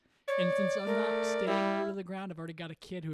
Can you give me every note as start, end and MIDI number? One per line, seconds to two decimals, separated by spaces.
0.28 0.78 73
0.28 1.45 74
0.86 1.41 57
0.86 1.55 70
1.47 1.81 55
1.47 1.89 64